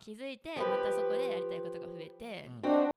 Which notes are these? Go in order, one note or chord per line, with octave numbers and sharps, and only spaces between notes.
F3 G4 B4
C4 D4 D#4 F#4